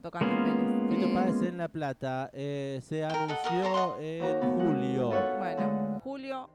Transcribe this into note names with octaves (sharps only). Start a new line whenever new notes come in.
G#3 A#3 B3 C#4 F4
A#4 G5
A4 D#5 F#5
F#4 A#4 D#6
A4 C5 C#5 A#5
D#5 F5 F#5 C6
D#2 F#4 A#5
A3 B3
G#3 F#5
F4 A4 B4 C#5 E5 F#5
D3 G#3 A3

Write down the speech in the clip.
tocando en Vélez. Fito Eh, Páez en La Plata eh, se anunció en julio. Bueno, julio